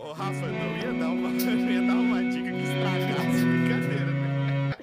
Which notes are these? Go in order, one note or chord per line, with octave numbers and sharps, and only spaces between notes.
C#3 F#3
E3 A3
F#3 B3
C#3 F#3
B2 E3
C#3